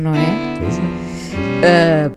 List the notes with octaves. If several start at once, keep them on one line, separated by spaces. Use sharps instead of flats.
D3 B3 E4
E2 F3
G3 C#4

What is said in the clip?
não é? Pois é. Pois é. Uh,